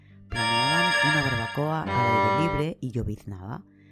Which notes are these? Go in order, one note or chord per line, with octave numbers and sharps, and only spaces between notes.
D5 F5 A#5 G#6
G2 G3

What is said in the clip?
Planeaban una barbacoa al aire libre y lloviznaba.